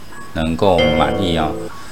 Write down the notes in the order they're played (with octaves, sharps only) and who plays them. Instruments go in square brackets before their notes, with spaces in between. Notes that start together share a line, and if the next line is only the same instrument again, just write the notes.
[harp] A1 D5 F#5 [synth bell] C5